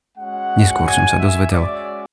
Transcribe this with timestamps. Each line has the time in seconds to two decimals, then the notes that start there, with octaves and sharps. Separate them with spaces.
0.17 G#3 C#4 F#4 F#5
0.85 G#5
1.18 E5
1.52 G#3 C#4 F#4 D5